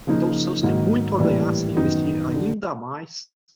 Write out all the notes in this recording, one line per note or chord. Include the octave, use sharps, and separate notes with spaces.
C#3 F3 A#3 D#4
G#2 D#3 F#3 A#3 D#4
A2 E3 G3 A#3 D4
F#2 D#3 F#3 B3 D#4
D3 G3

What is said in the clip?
Então, o Santos tem muito a ganhar se investir ainda mais